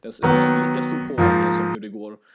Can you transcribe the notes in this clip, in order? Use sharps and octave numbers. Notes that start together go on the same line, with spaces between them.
D#3 F#3 B3
G#2 F3 A#3